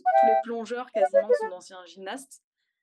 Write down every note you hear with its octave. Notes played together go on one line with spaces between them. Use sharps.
F#5
E5 G5
E5
D5 F#5
C#5 E5
B4 D5
A4